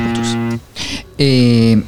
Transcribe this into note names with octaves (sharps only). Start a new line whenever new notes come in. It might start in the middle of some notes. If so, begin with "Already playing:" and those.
Already playing: A#2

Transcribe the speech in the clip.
pour tous. Et